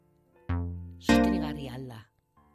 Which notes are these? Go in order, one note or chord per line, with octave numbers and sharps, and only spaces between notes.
F2
C2 A#3 D4 C5 A#6 D#7